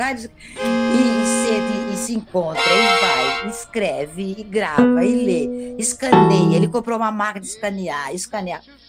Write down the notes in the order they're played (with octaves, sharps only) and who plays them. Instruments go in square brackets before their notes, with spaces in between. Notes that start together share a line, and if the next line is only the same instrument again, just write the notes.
[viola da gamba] A#3 G#4 C5
[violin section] A#4 F5 G5 C6 C#6 E6
[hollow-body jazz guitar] B3
E3 G3 F#4 A4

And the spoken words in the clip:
Ah, e, e, sente, e se encontra, e vai, escreve, e grava, e lê, escaneia. Ele comprou uma máquina de escanear, escanear.